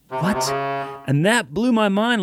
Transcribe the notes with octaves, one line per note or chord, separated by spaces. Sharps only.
C3
B2
C3
C#3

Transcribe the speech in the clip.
what? And that blew my mind.